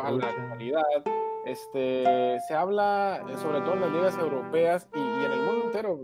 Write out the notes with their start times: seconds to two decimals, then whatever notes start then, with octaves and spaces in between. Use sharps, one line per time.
0.22 A#4
1.06 A4
2.05 F5
3.20 B2 E3 G3
4.94 A3 A4 A#4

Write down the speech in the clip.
a la actualidad. Este, se habla eh, sobre todo en las ligas europeas y, y en el mundo entero,